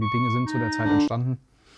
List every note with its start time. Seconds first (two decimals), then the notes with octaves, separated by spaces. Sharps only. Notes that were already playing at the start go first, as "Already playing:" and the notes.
0.02 C#6
0.46 D#4
0.85 D3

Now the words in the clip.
Die Dinge sind zu der Zeit entstanden.